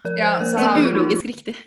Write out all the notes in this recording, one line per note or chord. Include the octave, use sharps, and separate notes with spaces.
F3 A#4
C5
A#3 A#4
A#4
F3 G#4
F4
D#4
F4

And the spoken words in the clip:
Ja, så. Ulogisk riktig.